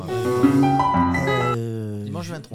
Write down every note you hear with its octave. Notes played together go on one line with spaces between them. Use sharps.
F#4
B2
C#3
G5
B5
F2
B6
G#4
E6